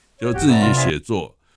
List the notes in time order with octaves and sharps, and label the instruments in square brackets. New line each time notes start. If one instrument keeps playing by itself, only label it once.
[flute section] C#5
[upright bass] G1 C4 [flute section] F#4 G4
[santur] A3 B3 C#5 [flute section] D5 A#5
[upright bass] C3 [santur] F4
[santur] G#3 C4 D4 [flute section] G#4 D5 E5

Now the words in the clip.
就自己写作